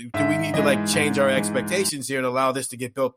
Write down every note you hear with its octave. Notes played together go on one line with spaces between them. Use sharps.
G#2 E5
E3 G#3 D#5
G#2
E3 G#3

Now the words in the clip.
do we need to like change our expectations here and allow this to get built